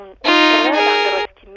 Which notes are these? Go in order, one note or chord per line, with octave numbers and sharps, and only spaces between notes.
D#4 F4
G#4 A#4